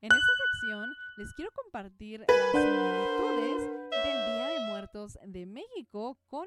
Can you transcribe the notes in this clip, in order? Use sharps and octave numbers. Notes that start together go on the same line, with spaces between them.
F#6
A#4 B4 G#5
D4 C5 F#5 G6
C#5 E5